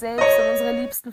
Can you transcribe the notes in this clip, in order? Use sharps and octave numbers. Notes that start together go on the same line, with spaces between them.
C#5 D#5